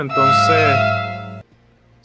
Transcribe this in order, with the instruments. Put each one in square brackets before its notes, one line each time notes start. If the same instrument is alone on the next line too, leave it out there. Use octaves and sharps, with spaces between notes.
[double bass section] G#2 F#3 [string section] E5 F5 [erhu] E6